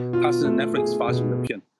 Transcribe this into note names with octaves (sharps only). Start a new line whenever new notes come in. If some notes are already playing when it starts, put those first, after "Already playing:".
Already playing: B2
F4
A3
G#4
B2